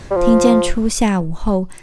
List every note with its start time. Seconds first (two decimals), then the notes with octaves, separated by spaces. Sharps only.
0.11 G3
0.16 F3